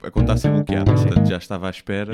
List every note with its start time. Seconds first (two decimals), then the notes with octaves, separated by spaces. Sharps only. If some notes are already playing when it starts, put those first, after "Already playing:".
0.17 B1 A#2
0.44 D3 G#3
0.69 G2
0.86 G#2 B2 D3
1.16 G#2 D#3 G#3 A#3